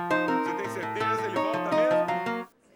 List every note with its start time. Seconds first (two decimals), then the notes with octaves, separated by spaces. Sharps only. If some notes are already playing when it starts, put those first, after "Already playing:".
Already playing: F3
0.10 D#4 C5
0.28 C4 A#4
0.46 F3
0.64 A2
0.83 A2
1.00 A2 A4
1.18 A2
1.36 D#4 C#5
1.53 F3
1.71 D#4 D#5
1.91 F3
2.08 F#3 F5
2.26 A#3